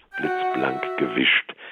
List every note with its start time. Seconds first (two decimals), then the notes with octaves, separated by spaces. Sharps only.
0.12 G5
0.22 F#4 F#5
0.50 E5